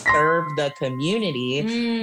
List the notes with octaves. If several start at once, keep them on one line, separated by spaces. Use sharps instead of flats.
C6 A#6 B6